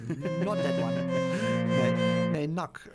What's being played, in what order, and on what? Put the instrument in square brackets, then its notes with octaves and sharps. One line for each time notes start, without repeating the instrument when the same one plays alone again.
[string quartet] C3 F3 C5
C#5
C5
A#2 F3 C5
C5
C5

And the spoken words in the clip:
Not that one. Nee, nee NAC.